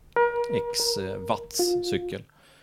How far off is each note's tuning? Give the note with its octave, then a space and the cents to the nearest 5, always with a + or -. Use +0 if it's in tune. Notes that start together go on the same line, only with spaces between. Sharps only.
A#4 +35
A#4 +10
F4 +15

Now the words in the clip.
X eh, watts cykel